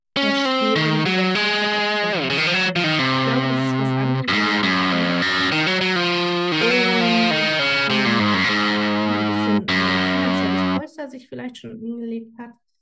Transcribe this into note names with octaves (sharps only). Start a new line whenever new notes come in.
C#4
C4
D#3
F#3
G#3
C3
C#3
D#3
F3
F#3
F3
D#3
C3
F#2
G#2
F#2
F2
F#2
D#3
F#3
F#3
F3
D#3
F3
F#3
F3
D#3
C#3
C3
A#2
G#2
F#2
A#2
G#2
F#2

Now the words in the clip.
erschwerend, die Selbstständigkeit aufzubauen, wenn man Kinder hat. Ich glaube, das ist was anderes, wenn man keine Kinder hat und um, ähm, ein bisschen so ein finanzielles Polster sich vielleicht schon hingelegt hat